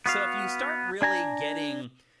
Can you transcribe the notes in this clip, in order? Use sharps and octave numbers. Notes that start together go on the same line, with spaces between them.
B3 F#4 F5
D4 G#5 A#5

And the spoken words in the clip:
So if you start really getting